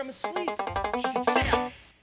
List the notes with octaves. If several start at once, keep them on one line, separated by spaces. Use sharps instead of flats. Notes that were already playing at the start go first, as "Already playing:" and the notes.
G#3
G#3
G#3
G3
F3
G3
G#3
B3
C4
B3
B3 D4
C4 D#4
B3 D4